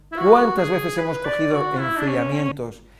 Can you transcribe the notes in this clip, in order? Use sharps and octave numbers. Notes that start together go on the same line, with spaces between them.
E4
F#4
G#4
B4
D5
F#4
E4
D4
C#4
C#4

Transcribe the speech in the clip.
¿Cuántas veces hemos cogido enfriamientos